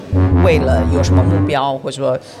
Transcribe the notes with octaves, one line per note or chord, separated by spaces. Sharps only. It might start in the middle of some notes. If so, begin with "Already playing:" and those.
F#2
F2
E2
E2
F2
F#2
G2